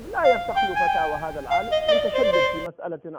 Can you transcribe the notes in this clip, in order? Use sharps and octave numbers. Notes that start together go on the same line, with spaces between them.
F5
G5
G#5
G5
F5
D#5
D#5
D5
C5
D5
C5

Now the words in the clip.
لا تخلو فتاوى هذا العالم من تشدد في مسألة